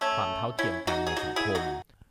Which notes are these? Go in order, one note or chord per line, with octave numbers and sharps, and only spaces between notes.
A3 C#4
C#4 E4
D#4 F#4
G#4
D#4 F#4
E4 G#4
D#4 F#4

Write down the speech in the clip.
ความเท่าเทียมกันในสังคม